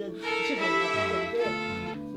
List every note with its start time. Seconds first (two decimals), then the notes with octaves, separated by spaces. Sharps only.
0.22 A4 A#4
0.59 E4 G4 A4 E5
1.39 F4 A4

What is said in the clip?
主人の意見で。